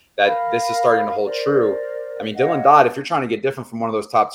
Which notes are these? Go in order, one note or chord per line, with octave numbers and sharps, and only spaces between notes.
A#4 F5 B5
A#4 C5 D5
C#5 D#5 F5 F#5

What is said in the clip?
that this is starting to hold true. I mean, Dylan Dodd, if you're trying to get different from one of those top